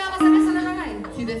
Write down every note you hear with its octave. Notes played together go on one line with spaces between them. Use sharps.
D#4